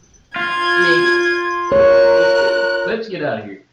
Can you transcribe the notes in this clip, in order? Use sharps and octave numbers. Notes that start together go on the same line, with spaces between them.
F4 G#6
A#4 C#5 F#6